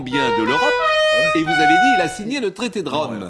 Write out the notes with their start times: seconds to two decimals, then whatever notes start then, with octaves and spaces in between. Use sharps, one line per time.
0.13 A#4
0.47 B4
0.81 D#5
1.48 F#5